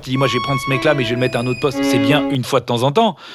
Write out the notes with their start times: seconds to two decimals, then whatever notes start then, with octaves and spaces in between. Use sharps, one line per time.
0.16 C#6
0.74 E4
1.18 D#7
1.71 C#4 G#4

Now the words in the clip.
Tu dis, moi, je vais prendre ce mec-là, mais je vais le mettre à un autre poste. C'est bien une fois de temps en temps,